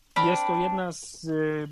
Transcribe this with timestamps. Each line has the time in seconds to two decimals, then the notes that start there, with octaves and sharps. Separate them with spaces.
0.16 C4 D4 F5 B5